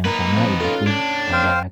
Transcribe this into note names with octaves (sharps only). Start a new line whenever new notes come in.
A#3 D#4 A#4 B4 A#5
F3 C4
C#4 F4 A4 F5
D4 C#5 A5
C5 F5 G5